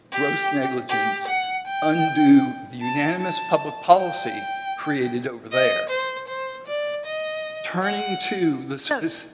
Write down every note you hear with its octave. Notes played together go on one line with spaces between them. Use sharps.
G4
G4
F#5
G5
A5
A5
G5
D#5
C5
C5
D5
D#5
F#5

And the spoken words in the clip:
gross negligence, undo the unanimous public policy created over there. Turning to the So,